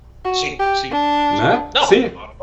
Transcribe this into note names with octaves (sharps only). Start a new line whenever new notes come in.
F#4
G4
D4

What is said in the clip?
Sim, sim. Né? Não, sim.